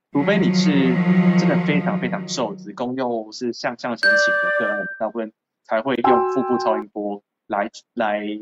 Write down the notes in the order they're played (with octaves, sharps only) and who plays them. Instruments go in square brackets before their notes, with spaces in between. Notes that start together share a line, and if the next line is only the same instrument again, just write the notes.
[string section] D#3 F3 F#3
[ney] D5 [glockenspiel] G6
[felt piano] F#4 G5 G#5 C6 E6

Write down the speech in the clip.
除非你是真的非常非常瘦，子宫又是向向前倾的个案，我们大部分才会用腹部超音波来来